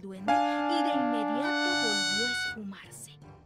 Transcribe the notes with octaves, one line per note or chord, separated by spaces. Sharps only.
D4 F5 G#5
F#5